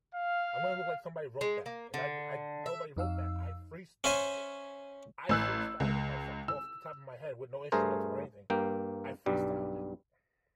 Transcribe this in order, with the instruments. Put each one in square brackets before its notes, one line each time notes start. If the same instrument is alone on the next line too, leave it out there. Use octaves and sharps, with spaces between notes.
[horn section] F5
[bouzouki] G#3
A#3
D3
E5
[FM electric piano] F2 D#4 F5 E6
[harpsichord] C#4 C5 E5 G#5
[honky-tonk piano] A1 E6 F#6
C#2
E6
[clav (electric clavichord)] G2 A3 G#4 A#4 C5
G2 A#3 G5
B1 G2 G3